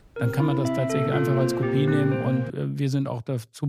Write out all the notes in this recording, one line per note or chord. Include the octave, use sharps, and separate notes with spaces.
C3 C4 A#4
E4
E5
A#2 A#3 A4
F4
A#2 A#3
C5
A#2 A#3 G4
C4
C5